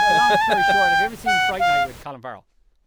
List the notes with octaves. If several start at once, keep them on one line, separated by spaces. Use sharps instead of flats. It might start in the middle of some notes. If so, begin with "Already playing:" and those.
Already playing: G#5
A5
G#5
G5
F#5
F5